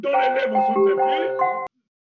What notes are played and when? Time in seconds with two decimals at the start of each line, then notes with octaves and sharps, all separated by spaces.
0.13 C5 G5 A#5
0.34 C5
0.55 G5 A#5
0.76 G4
0.98 C5 G5 A#5
1.18 C5
1.39 F#5 C6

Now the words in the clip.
dont les lèvres sont impures, Mhm.